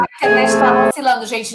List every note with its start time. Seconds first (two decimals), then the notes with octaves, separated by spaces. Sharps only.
0.23 E2 C3 F3 A3 G#4
0.45 A4
0.50 G#4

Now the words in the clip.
a internet está oscilando, gente.